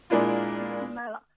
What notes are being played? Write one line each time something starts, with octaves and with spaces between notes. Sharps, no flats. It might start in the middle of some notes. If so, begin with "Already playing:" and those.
A#2 G#3 A#3 D4 E4 F4